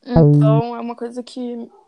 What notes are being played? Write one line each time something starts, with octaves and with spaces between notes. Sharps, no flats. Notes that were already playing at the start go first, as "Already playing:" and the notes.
E3
D3